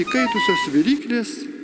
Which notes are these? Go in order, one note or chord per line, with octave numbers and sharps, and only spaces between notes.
D#6
E5
A#5
B5